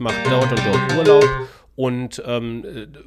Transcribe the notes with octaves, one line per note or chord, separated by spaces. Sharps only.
G3 A#3
C3
C3
G3
C3
F3
G#3
C3